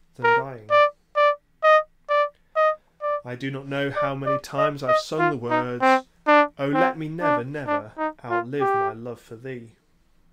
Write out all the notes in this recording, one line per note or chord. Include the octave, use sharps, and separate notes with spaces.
A#4
D5
D5
D#5
D5
D#5
D5
D5
D5
D#5
D#5
F4
D#4
C4
D4
C4
D4
D4
D#4
F4
G4